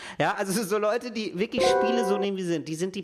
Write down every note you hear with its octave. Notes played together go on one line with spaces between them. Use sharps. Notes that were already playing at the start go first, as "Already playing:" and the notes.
F#4 G4 B4 C5 F#5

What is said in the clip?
Ja, also so Leute, die wirklich Spiele so nehmen, wie sie sind, die sind die